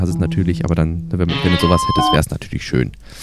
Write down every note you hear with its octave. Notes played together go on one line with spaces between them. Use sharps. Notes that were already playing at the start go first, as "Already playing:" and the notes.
E3
C#3
C#4
C6
D#4 F#5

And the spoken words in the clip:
hast du es natürlich, aber dann, wenn, wenn du sowas hättest, wäre es natürlich schön.